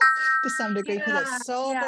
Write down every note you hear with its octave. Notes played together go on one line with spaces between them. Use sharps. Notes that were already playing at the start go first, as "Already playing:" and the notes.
E6 G6 A#6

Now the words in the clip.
to some degree because yeah, it's so yeah.